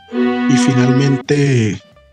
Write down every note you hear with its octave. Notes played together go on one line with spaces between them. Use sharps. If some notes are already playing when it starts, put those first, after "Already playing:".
B3 F#4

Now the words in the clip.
y finalmente